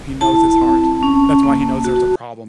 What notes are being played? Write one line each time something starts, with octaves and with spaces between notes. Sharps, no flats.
E4 A5
C4
C#4
A#3
F#4